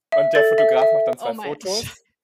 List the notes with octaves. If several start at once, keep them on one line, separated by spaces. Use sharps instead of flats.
E5
A4 A6
E5
E5